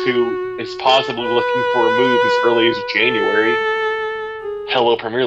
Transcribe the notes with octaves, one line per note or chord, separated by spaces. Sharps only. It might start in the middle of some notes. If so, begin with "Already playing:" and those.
Already playing: F#4
A4
B4
A4
G#4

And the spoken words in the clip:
who is possibly looking for a move as early as January. Hello, Premier